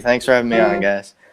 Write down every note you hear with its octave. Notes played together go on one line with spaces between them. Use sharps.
F3 F#3 F4